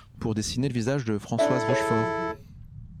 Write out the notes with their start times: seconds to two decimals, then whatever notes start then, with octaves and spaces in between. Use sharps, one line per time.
1.38 C#4 D4 E4 A4 E5
1.69 G#4 C#5